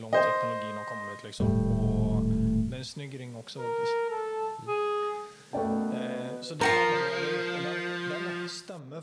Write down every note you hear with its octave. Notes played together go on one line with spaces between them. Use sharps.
C5 D#5
D#1 A2 G3 A3
A#4
A4
G#4
B2 A3 A#3 C#4 B4 D5 G5
F3 F4 F#4 A#4 A#5